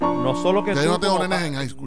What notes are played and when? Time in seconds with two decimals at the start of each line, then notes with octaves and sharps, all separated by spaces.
0.01 F3 D4 A#5 C#6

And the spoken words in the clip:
No solo que Ya tú yo no tengo nenes en high school.